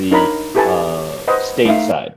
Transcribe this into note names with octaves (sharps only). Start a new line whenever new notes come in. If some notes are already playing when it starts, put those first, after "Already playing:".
D4 D#4 A#4 C#5 A#5 B5
E4 G4 A4 B4 G#5 A5
B4 C5 D#5 F#5
A3 D#4 E5 F5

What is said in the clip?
the uh, state side,